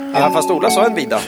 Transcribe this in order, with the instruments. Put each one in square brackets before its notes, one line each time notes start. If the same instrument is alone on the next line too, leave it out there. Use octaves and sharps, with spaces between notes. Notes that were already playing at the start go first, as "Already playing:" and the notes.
Already playing: [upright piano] C#4
[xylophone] G#5
[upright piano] F#3 [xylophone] A5
[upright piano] A3 [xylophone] F#5